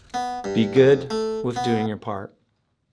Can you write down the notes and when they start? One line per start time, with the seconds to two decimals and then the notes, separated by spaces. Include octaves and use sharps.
0.14 B3
0.44 G2
0.76 F2
1.10 A3
1.56 B3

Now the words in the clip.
be good with doing your part.